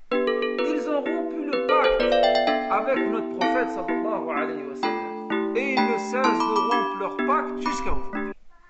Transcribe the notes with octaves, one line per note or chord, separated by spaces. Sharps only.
B3 D4 G4 B4
A4
A4
C4 F4 A4 B4
B3 E4 G4
C4 G4 B4
A4 C5
A4 C5
B3 F4 A4 B4 D5
D5 F5
E5 G5
E5 G5
B3 D4 A4 E5 G5
B3 E4 G4
C4 E4 A4 F5 A5
B3 E4 G4
B3 D4 G4
A3 D4 F4 A4 G5 B5
A3 E4 G4
A3 D4 G4 G5 B5
B3 E4 A4 A5 C6
B5 D6
B5 D6
D4 G4 B5 D6
B3 D4 G4
C4 G4 B5 D6
A3 D4 G4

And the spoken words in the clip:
Ils ont rompu le pacte avec notre prophète sallallahu. Et ils ne cessent de rompre leur pacte jusqu'à aujourd'hui.